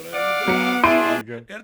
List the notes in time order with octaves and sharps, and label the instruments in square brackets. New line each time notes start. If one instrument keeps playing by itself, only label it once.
[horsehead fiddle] D5 [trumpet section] F5 F#5 D6
[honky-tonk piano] F#3 C#7 [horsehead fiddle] B3
[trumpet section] A3 D4 G#4 [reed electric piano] E4 E5 [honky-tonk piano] C6 D7 D#7